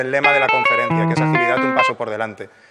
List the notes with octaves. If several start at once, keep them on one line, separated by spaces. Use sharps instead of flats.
G#4
A4
C#5
E3
D#3
F4
C4
C5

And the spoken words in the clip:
el lema de la conferencia, que es agilidad un paso por delante.